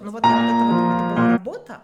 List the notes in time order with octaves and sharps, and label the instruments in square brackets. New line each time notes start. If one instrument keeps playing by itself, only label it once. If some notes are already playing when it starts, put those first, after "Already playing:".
[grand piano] A#2 A#5
F3
A#2